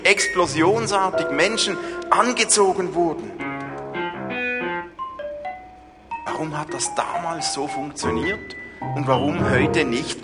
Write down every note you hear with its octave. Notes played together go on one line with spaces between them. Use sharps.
A#6 C#7
G#2 C#3
F4 B4 E5 F6
C#3
C#2
F3
C2
B3
F3
C6
D5
F#5
A#5
F4
F4
G#5
F5
G5
G5
E2 A4 A#5 C#6
B6
C3 G5 A#5
G1 F7 F#7
D#1 C#2 F#2 C3 D#6
C#2 A#4 F5 A#5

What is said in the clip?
explosionsartig Menschen angezogen wurden. Warum hat das damals so funktioniert und warum heute nicht